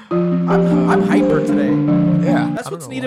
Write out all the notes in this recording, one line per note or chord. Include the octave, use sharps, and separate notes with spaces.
F3 F4
C4
F3 G4
A#3 D4
G3 G4
A#3 D4
C5
D#3 A#4
G#3 D4
D3 D4
F3 G#3 D4
D#3
A#3 D4